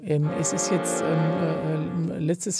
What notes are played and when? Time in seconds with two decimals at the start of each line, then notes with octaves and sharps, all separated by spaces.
0.24 D3 F3 G3 A#3 C#4 D4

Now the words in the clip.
ähm, es ist jetzt ähm, äh, letztes